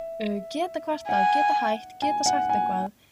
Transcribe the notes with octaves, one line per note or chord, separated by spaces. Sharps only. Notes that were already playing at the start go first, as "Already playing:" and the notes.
Already playing: E5
F#5 G#5
G#5
F#5
G#5